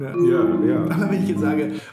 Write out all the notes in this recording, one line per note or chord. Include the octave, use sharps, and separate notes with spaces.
E3 F4
E4
G3 B3
D#4
E3
G3 B3
G3 D#4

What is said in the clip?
Ne? Ja, ja. Aber wenn ich jetzt sage,